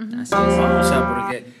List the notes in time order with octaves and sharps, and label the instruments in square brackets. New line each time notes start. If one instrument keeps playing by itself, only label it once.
[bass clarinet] D#2 [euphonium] F3 [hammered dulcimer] G3